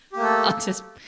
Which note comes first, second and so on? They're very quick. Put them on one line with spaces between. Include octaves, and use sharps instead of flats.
G4 A#3 A3 A4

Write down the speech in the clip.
I'll just